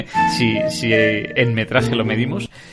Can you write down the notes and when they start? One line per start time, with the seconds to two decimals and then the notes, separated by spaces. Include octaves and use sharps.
0.14 F2 D#3 A#3 A5
0.55 D#5
0.91 D#5
0.96 D5
1.37 A#4
1.77 C2 A#2 G3 A#3 A4
2.04 G4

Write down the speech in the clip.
si, si en metraje lo medimos